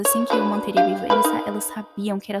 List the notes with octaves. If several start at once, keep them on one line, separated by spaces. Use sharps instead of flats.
C#5
F#3 D4 B4
D4 G4 F5
A#4 B4 B5
D#4